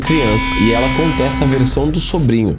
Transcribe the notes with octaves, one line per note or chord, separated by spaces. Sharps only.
C4 B5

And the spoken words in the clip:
criança e ela contesta a versão do sobrinho.